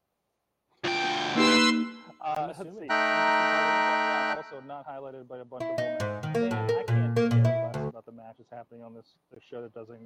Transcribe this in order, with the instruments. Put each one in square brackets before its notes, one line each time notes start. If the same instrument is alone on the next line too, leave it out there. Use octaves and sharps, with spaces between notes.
[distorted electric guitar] D2 G5 [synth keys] F4
[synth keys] A#3 D#4 G4 [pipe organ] B4 C6 E6
[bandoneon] A3 D#4 E5 G5 A#5 F#6
[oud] E4
D#4
G#2
D#3
A#3
A2
A#4
A#2
A#3
A#2
E4
D2